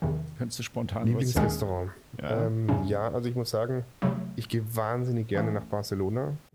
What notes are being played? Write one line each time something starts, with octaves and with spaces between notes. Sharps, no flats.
E2 C3 D#3
D#2 D#3 G#3 C#4 G#4
E2 C3 F#3 C#4
C3 F#3 A3
E3 A3 C#4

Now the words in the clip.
Könntest du spontan Lieblingsrestaurant. Ja. Ähm, ja, also ich muss sagen, ich gehe wahnsinnig gerne nach Barcelona.